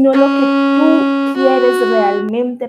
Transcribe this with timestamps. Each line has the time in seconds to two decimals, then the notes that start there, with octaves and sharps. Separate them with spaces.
0.14 C#4
1.37 F#4